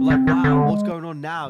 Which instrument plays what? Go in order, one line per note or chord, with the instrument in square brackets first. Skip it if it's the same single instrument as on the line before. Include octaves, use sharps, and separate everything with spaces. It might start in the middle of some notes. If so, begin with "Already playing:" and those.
Already playing: [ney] C4
[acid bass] D3
D#3
D3
[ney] G#3